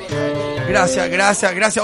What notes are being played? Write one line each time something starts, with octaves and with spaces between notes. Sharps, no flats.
D3
D3
C3